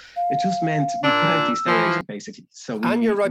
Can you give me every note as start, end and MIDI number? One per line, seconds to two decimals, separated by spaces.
0.16 1.02 77
1.04 1.51 46
1.04 1.51 62
1.04 1.72 88
1.67 1.98 52
1.67 1.98 53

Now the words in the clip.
it just meant we cut out the estate agent basically so we, and you're right